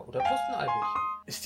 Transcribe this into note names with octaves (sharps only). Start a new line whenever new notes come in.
G5
F5 G#5
G#5 C6
C6 D#6
C6 D#6